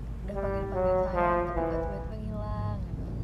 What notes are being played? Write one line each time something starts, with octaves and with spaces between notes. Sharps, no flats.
G3
F#3
F3
E3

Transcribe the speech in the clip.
udah panggil-panggil sayang tapi kok tiba-tiba ngilang.